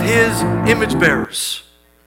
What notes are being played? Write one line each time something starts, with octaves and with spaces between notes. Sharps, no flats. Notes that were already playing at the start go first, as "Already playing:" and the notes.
Already playing: A#1 A2 F3
A#1
A2 F3
D2
C3 E3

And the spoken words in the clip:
his image bearers